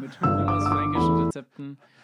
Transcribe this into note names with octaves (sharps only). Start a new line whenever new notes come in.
G1 G2 D3 E6
D6
E6
D6
E2 E3 A3 B5